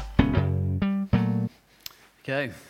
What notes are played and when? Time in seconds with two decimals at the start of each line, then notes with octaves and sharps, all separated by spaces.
0.19 D#1 C#2 B3 C#4
0.36 F#2 C#3
0.82 G3
1.13 A#2 F#3 A3